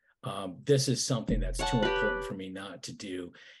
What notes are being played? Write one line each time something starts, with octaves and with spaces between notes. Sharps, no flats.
E1
C#5 F#5 A5
G4 B4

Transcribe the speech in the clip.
um, this is something that's too important for me not to do